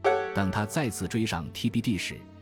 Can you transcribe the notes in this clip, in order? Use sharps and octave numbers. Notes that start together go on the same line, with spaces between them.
G4 A4 C#5 F#5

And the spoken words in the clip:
等他再次追上 TBD 时，